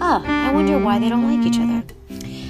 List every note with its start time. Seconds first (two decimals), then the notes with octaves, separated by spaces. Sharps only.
0.25 D4
0.54 G3
0.84 A#3